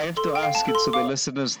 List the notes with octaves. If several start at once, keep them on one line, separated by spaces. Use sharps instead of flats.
A4 C6
G5
F5
A5
A4
C6
F5 D6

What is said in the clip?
have to ask it so the listeners